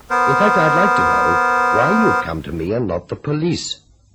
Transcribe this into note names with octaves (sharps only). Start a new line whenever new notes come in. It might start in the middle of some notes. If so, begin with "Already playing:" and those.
B3 A#4 C5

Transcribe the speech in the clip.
In fact, I'd like to know why you've come to me and not the police.